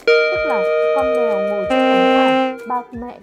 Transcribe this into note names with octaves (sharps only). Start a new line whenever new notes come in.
A#4 D#5
C4